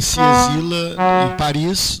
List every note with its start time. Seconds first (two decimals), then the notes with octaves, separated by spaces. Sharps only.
0.17 B3
0.98 F#3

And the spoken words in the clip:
se exila em Paris,